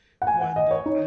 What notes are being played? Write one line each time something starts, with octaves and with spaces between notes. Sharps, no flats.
F#5
G#5
F#5
D#5
C#5
D#4